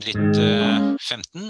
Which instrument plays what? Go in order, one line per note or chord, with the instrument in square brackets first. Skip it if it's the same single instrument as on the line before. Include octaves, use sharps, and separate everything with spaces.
[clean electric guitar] G#2 D#3 [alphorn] G#3
[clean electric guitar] G#3 A#3 [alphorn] C#4